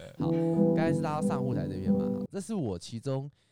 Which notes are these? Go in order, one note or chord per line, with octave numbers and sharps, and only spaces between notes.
D3 E3
G3 B3
D3
G3 B3
D3
G3 B3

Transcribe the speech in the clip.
好。刚才是拉到上户台这边嘛，哈，这是我其中